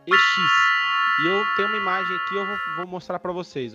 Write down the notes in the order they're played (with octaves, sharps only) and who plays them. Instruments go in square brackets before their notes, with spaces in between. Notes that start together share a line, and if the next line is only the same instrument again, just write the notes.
[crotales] C#6 E6 F6 A6 B6 F7